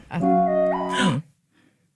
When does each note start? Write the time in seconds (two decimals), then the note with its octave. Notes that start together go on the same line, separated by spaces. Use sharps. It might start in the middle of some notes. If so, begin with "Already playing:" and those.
0.20 F#3 C#4 F#4 F5
0.47 D#5
0.72 B5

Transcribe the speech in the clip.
Att, mm.